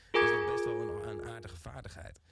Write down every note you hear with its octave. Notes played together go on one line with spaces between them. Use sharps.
F4 G#4 A#4 G#5 D6 G#6